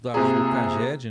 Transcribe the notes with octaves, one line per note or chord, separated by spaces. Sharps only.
C3 A#3 F4 G#4 A#5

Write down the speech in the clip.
dados do CAGED,